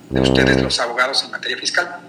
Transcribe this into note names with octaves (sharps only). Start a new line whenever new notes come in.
C2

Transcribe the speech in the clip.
de ustedes los abogados en materia fiscal.